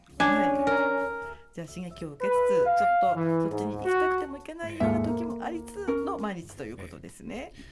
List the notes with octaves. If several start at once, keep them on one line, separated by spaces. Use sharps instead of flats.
C#4 D4 G#5
A#4
B4
F5
E3
G#2
F#4
D#2 G#2 A4 E5
A#3
C#4 A#4